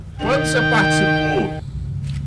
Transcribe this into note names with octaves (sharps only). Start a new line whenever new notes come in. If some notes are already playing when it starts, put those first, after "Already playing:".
D#3 G5